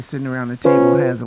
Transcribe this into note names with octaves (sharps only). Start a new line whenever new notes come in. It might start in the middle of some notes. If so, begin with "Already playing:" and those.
C#4 F4 B4 C5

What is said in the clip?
sitting around the table has a